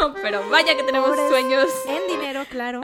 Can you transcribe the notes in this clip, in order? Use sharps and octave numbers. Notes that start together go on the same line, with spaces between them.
G4
G#4
A#4
D#4 G#4 C5
A#4 C#5
G#4 C5 D#5